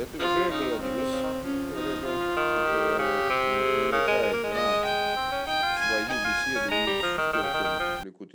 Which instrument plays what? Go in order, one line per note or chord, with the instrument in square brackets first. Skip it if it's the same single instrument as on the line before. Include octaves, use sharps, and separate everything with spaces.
[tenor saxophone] F3 [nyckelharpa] F4
[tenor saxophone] C3
[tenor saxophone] C#3 [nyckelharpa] D#4
[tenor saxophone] C3
D#3
[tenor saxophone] C#3 [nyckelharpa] C4
[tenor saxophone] C3
C#3
D#3
C#3
[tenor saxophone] F3 [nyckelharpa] C#4
[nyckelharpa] D#4
F4
[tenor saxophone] D#3
[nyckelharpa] G4
[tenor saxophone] C#3 [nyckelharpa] G4
[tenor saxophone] C3
[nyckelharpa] G#4
[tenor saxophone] C#3 [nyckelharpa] A#4
[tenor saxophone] G#3
G#3
A#3
G#3
[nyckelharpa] D#5
G5
[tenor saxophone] C4
C#4
[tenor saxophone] D#4 [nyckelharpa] G5
[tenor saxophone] F4
[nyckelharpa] G#5
[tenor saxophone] D#4 [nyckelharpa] G#5
[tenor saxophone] F4
C#4
[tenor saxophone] G#3 [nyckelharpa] A#5
[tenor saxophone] G3
F3
D#3
[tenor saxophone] D#3 [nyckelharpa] G5
[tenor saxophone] C#3
D#3
D#3
F3